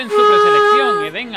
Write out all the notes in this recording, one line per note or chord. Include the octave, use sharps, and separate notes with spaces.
G#4